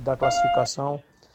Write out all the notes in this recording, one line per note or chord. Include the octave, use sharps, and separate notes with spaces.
F5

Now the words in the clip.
da classificação.